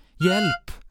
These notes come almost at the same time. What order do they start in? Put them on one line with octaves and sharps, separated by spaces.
F6 F#6 F5